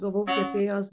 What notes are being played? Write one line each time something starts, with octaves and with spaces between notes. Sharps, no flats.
F#3 C#4